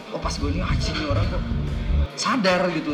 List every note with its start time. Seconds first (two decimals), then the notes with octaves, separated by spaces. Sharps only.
0.24 E3
0.42 F2
0.57 G1
0.69 B2
0.84 G2
1.10 G#2
1.22 D#3
1.37 A#2
1.51 D2
1.72 F#1
1.89 D2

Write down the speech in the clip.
Oh pas gue nih nih orang kok sadar gitu.